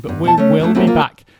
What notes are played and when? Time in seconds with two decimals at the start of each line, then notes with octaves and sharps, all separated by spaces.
0.07 G2 B3
0.24 B2 D5 A5
0.37 A3 C#4
0.60 A3 A#3 D4 E4
0.75 A3 A#3 C4 C#4 E4 F#4
0.87 A#3 F4